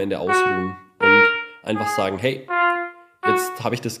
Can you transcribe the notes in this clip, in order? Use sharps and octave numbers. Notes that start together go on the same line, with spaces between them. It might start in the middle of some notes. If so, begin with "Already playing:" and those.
F#4
A#4
G#4
F4
F#4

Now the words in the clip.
Ende ausruhen und einfach sagen, hey, jetzt habe ich das